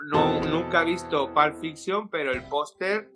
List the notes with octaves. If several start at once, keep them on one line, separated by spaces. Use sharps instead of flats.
E2 B2 C4 A4 A5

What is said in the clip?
no, nunca ha visto Pulp Fiction, pero el póster